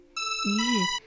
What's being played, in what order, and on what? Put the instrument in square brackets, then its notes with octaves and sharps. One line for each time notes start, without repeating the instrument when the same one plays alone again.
[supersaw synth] E6
B5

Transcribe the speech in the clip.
一日，